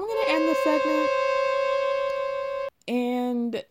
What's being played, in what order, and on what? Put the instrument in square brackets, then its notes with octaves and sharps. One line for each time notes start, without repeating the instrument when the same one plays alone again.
[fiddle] C5 C#5